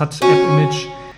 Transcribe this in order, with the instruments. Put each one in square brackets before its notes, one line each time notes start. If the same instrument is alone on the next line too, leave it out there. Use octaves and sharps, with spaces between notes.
[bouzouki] C#4 [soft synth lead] F#4